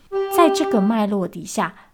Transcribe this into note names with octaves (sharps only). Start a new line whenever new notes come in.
G4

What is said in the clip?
在这个脉络底下，